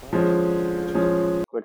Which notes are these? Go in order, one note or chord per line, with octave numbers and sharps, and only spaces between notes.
F3 G#3 C#4
F3 G#3 C#4